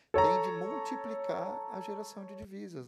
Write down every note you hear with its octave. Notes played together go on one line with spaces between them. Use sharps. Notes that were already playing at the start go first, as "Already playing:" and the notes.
A4 C#5 A5 A#5